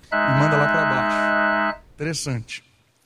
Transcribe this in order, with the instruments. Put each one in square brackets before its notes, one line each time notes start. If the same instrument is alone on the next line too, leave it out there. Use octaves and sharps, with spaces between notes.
[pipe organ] G#3 D#4 E5 F#6